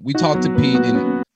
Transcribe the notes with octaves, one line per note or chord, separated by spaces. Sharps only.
D#4 F#4
F#3 B3
A#3 B4
B3 F#4
B3 C#4